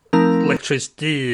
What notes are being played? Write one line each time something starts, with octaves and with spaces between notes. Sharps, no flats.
F3 A3 C4 D#4 A#4 A#5